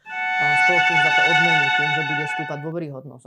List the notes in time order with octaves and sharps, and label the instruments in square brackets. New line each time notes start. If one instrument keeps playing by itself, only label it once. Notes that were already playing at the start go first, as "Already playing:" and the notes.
[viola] F#5 A5